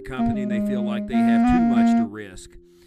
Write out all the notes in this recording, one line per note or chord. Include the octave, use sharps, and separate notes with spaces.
A#3
G#3
G#3
A#3
B3
A#3
A#3